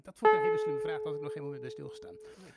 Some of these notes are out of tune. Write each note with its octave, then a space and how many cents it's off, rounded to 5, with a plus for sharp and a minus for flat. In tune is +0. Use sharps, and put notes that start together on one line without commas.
A4 -35